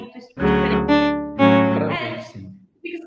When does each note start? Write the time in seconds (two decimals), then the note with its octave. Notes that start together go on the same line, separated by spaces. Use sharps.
0.38 D2 C#3 F#3
0.89 D4
1.38 A2 F#3 C#4